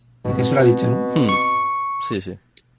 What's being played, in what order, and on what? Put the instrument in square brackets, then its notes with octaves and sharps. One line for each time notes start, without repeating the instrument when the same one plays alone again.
[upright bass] G#2 C4 [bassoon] B2
[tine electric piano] C#6